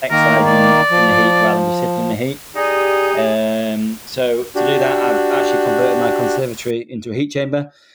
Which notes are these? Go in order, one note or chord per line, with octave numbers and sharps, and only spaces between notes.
D#3 A#3 A#4
D5
F3
D#4 G4 G#4 D5
D4 F#4 G4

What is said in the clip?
exercising in, in the heat rather than just sitting in the heat. Um, so to do that, I've actually converted my conservatory into a heat chamber.